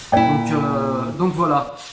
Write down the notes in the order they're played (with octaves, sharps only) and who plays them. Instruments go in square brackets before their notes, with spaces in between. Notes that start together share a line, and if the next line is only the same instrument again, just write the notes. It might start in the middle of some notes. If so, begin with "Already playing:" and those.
[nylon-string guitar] A#2 E4 [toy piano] D5 G5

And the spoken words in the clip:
Donc, donc voilà,